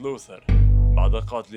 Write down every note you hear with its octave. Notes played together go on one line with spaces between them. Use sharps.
G1